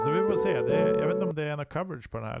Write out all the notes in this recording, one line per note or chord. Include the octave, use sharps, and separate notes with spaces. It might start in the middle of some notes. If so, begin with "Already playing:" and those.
Already playing: A4
F#4 B4
C#3 F#3 A3 A4 C#5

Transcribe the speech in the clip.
så vi får se. Det jag vet inte om det är någon coverage på den här.